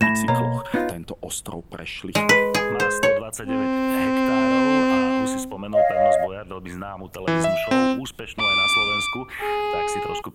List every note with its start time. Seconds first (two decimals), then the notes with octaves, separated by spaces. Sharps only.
0.01 A2 A3 A5 B5 A#6 E7
0.28 B2 A#3 C#5 A#5
0.74 B3 D#4 F4
2.15 G#3
2.29 B4
2.54 G#4
2.80 C5
3.03 C#5
3.44 C4
5.73 C#5 D#5 F5
7.27 E3
7.44 E5
7.71 C4
8.40 D6
9.41 G#4